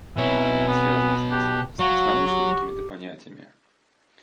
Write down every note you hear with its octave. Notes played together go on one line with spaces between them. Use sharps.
B2 C4 E4 B4 C#5 G#5
B3
G4 A5 F#6
F#3 F#4 F5
F#4 G4